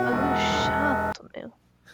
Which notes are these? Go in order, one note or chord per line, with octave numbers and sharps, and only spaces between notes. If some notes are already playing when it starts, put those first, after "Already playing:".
Already playing: B2 F#4
E1
E1